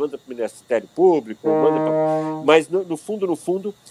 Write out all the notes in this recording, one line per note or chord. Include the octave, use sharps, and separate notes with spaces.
D#3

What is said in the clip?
manda para o Ministério Público, manda para. Mas, no, no, fundo, no fundo,